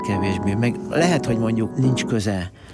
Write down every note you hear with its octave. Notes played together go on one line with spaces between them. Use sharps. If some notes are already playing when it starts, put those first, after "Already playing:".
Already playing: C#2 B2 F#3 D#4 B5
C#2 B2 F#3 D#4 G#5
C#2 B2 F#3 D#4 F#5
C#5
C#2 B2 F#3 D#4